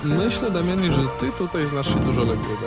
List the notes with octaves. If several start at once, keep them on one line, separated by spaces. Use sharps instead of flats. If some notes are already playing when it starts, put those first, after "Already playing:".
G3 A#3
A1 C3 F3 A4
A#4
D2 G#2 F3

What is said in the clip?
myślę, Damianie, że ty tutaj znasz się dużo lepiej ode